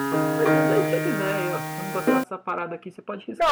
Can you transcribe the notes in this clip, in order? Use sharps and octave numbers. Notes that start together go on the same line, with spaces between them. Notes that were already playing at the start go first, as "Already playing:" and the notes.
Already playing: C#3
D#3
D#3
C4